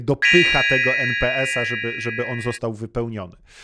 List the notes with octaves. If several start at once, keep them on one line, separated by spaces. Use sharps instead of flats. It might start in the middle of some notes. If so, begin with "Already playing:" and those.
G#6 A#6 B6 D7 D#7 F7